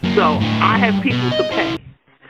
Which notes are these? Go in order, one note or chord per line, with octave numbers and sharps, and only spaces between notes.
F#2 A#3
A2 D3
G2
B2
D#5
E4 C5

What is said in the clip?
So I have people to pay,